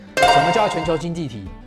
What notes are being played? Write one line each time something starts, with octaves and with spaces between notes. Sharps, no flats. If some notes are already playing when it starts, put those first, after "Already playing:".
C5
F5
A#5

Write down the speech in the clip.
什么叫全球经济体？